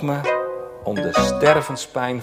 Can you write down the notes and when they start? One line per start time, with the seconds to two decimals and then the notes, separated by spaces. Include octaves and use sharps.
0.24 F#4 B4 C5 D#5
0.96 D3 G#6
1.14 C2 B3 C#5 D#5 F#5 D#6
1.45 A#5 B5 C#6 D#6 E6 G#6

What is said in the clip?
me om de stervenspijn